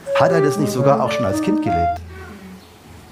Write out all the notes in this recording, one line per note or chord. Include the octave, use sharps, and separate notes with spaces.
C#5
G4
G#3
C#3
A3
D5
D#4
D#4
F5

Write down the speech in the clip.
hat er das nicht sogar auch schon als Kind gelebt?